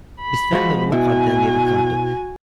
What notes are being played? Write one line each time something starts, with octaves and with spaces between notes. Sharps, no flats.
B5
F3 G#3 F#4
B2 E4 F#4 G#5